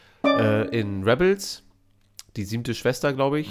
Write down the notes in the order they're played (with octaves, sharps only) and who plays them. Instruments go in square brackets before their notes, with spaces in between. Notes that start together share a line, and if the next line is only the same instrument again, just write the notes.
[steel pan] C#4 D5 D#5 D6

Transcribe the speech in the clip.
äh, in Rebels, die siebte Schwester, glaube ich.